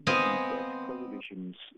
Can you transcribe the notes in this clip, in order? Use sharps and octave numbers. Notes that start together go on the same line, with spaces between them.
B3 C4 C5 D#5 F5 G#5